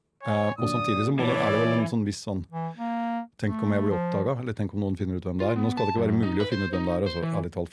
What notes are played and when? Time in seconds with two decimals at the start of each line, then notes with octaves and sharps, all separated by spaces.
0.22 C#5 G#5
0.58 A#2 D3 F#3 D5 D#6
1.19 A#2 E3 C#5 D5 A5
2.51 E3
2.77 A#3
3.41 A3
3.90 F3
5.40 F4
5.56 B3
5.77 A5
5.98 F#2
6.23 D#4
6.40 B4
6.52 C5
6.73 D#4
7.06 C5
7.23 E3